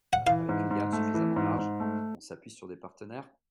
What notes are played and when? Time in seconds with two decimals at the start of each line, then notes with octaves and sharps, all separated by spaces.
0.13 F#5
0.26 E3 F5
0.49 G#2
0.71 G#2
0.93 A3
1.14 E3
1.36 G#2
1.58 G#2
1.80 A3